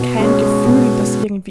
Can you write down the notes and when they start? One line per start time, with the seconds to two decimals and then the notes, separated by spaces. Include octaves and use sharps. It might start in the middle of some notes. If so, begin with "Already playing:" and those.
Already playing: B2
0.19 G#3 C#4
0.65 B2